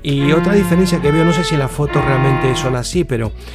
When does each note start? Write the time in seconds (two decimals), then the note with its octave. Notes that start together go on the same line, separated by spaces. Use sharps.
0.19 F3 F4
1.01 A4
1.87 D#3 F4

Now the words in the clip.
Y otra diferencia que veo, no sé si en la foto realmente son así, pero